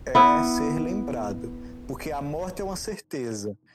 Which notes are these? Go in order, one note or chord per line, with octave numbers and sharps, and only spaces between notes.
B3 E4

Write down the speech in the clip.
é ser lembrado. Porque a morte é uma certeza,